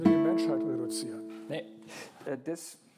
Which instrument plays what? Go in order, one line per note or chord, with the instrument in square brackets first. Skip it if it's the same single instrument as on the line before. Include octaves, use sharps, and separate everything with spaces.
[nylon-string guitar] A3 E4